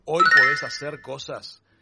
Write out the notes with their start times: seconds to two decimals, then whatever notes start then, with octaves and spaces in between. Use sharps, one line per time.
0.20 E6
0.26 F#6
0.31 A#6
0.37 A6
0.43 C7